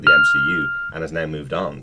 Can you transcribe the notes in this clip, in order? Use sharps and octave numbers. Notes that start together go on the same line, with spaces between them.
F6